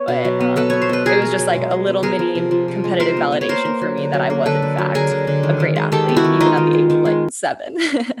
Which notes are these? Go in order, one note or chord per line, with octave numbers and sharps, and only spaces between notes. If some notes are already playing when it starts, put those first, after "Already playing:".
Already playing: B3 C#5
B2
F#3
B3
B3 A4 B4
B3 C#5
C5
B2 B4
B2 G#4 A#4
B3
F#3
G#3
G#3
B3
B3 G#4 A#4
F3
C3
F3
C3
G#3
C3 A#4 C5
B3
B3
C#5
A#3 A#4 C5
A#3
F#3
D3
F#3
A#3
D3 A4 B4
D3
F#3
D3 G#4 A#4
D3
D3
D#3
D#3
G#3
D#3 G4 A4
B3
E4 F#4
D#3
G#3 D#4 F4
D#3
G#3
D#3
G#3